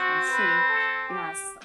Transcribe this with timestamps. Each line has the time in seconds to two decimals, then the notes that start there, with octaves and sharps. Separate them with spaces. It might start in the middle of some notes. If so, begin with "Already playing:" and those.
Already playing: C4 F#4
0.29 B4
0.69 A4
1.08 G4